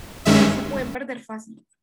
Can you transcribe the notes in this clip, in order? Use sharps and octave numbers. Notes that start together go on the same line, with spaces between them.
G2 D#3 G#3 C#4 E5